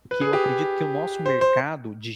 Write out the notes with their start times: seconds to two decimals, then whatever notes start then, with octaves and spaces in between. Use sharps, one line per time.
0.11 B4
0.21 G#4
0.33 G4
0.44 G#4
1.26 C5
1.41 C5